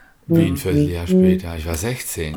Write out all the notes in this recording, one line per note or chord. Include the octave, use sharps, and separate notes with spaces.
E3
D3
F#3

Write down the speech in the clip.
Wie ein Vierteljahr später? Ich war 16.